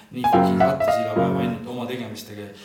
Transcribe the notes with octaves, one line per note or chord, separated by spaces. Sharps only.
G#5
F#2 C#3 F#3 A#3 F5 G5
E5 F#5
E5
D#5 F5
F#2 C#3 F#3 A#3